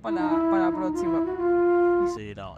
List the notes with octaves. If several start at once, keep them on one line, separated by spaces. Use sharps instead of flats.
E4
D#4
E4
D#4
F4
E4
F#4
F4